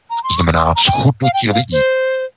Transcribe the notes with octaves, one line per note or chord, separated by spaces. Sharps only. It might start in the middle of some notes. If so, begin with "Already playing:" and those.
A#5
C6
C#6
C6
A#5
G5
G#5
F5
G5
F5
C5